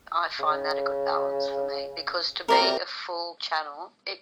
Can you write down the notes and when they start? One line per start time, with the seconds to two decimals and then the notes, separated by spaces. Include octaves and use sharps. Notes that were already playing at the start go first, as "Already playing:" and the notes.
0.39 C#3
2.48 C3 A#4 D5 A#5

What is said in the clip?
I find that a good balance for me because to be a full channel, it